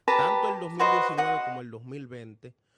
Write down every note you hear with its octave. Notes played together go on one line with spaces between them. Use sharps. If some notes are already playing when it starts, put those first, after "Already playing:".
G4 B4 A5 A#5
F#4 B4 C5 D#5
D#5 F#5 D#6